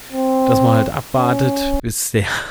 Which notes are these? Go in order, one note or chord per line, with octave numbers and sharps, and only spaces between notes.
C4
C#4